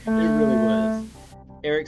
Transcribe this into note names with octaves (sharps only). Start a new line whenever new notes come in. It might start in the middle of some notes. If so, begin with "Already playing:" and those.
A3